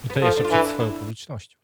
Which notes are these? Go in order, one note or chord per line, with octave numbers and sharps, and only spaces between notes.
B3
A3
F3
D4
F4
E3 E4
D4
E4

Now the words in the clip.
I to jeszcze przed swoją publicznością.